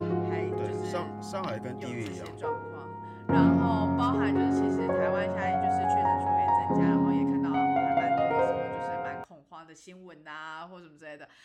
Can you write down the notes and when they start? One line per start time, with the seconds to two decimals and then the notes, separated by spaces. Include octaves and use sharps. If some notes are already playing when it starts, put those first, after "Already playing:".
Already playing: G#2 F3 G#3 F4
0.10 F#4
0.31 G#4
0.52 G#4
2.43 A#4
3.29 F#2 C#3 F3 A#3 A#4
4.14 G#4
4.35 F#4
4.57 G#4
4.78 A#4
4.89 C#5
5.00 D#5
5.42 F#5
5.53 F5
5.64 F#5
5.84 G#5
6.05 A#5
6.26 G#5
6.48 A#5
6.69 C#3 F3 G#3 C4
7.54 F#5
7.76 F5
7.97 F5
8.18 D#5
8.31 A#4
8.39 C5